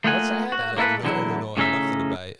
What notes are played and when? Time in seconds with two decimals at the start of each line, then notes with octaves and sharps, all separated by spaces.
0.04 A3 A#3 D#4 F4 F#5 G#5
0.52 F#4
0.78 A#3 E4 A4 B4
1.03 E2 D3 E3 F#3 E4
1.57 A2 C#3 C#4 D#4 E5